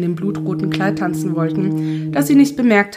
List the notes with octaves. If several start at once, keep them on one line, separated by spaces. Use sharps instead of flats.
D#3
D#3
D3